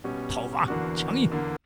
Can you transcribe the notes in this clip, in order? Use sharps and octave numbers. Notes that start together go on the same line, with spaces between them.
B2 G3 C#4
E2 D3 A#3 D4 F#4
E2 D3 A#3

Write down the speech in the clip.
讨伐、强硬；